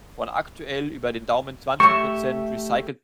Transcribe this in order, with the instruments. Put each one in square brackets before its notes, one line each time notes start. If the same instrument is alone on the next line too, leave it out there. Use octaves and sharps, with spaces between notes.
[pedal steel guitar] A3 G4 E5 [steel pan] C#6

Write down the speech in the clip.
von aktuell über den Daumen 20% recycelt